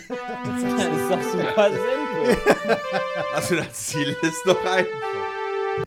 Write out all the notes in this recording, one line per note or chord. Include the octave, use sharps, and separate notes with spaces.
B3
G4
A4
B4
D5
C5
B4
A4
G4